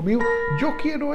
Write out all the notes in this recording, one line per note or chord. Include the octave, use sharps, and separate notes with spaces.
A#4 A5 B5 A#6